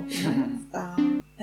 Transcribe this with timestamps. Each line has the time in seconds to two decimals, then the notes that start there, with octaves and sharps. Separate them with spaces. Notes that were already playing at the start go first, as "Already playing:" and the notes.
Already playing: C#4
0.98 C4 D4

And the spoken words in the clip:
auch immer, äh,